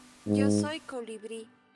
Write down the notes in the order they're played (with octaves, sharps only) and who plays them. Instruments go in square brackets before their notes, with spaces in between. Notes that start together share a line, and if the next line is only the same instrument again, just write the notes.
[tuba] G#2